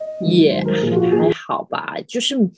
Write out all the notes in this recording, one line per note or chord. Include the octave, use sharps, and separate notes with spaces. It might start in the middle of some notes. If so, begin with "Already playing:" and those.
Already playing: D#5
G#2 D#3 F#3
G#2 D#3 F#3 C5
A#4
A#2 F3 G#4
F4
F#4
A#2 F3 G#4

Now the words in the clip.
也还好吧，就是